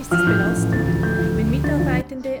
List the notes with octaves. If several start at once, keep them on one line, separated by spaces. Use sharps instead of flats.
F3 F6
A2 G6
A1
A1
D2 A6
F3
A3 G6
F3
D2
D2
D3 A6
F3